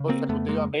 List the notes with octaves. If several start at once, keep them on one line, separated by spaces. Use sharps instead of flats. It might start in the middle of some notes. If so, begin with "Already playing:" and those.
Already playing: C#3
A#3 C4
F2 A3 B3
G#3 A#3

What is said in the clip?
Consecutivamente.